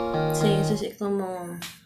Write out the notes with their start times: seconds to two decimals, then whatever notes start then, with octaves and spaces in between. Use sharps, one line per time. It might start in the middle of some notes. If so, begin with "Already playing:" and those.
Already playing: A#3 C#4 F4
0.14 D#3
0.41 D#3